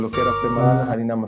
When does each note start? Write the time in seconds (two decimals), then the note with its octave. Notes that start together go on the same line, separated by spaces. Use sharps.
0.13 G1 A#4 C#5 D6
0.57 C3 D#5 F#5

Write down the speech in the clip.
lo que era Premadana Harinama